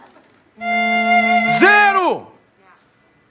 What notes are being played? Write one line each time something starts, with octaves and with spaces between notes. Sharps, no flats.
A3 F5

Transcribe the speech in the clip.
Zero!